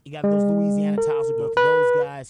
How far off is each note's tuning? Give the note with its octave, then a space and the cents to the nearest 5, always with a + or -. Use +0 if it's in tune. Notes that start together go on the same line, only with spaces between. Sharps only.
G#3 -45
A#4 -40
B4 -15